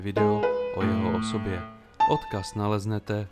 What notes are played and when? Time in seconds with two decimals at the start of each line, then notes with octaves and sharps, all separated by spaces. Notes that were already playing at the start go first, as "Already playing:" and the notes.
0.17 G#3
0.43 B4
0.81 A2
2.00 A5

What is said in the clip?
video o jeho osobě. Odkaz naleznete